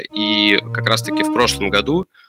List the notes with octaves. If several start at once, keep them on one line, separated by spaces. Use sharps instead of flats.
D#4
A#2
D#4
C#2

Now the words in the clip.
И как раз-таки в прошлом году